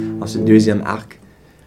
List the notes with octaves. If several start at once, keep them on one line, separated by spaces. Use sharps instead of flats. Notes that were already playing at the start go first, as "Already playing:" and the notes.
Already playing: A2 E3 A3
A2 E3 A3